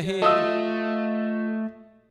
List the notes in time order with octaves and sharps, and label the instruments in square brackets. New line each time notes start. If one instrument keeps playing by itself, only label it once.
[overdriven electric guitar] A3 [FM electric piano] F4 A4 [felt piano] D#5 D#6 E6